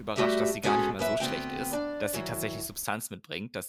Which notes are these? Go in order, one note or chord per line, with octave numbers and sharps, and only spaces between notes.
G3 A3 F#4 G4 B4 E5
G#3 B3 C#4 F#4 G#4 A4
F#2 B4 E5
D2 B3 C4 G5
D4 D5
D#3 E3 F#3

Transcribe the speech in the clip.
überrascht, dass sie gar nicht mal so schlecht ist, dass sie tatsächlich Substanz mitbringt, dass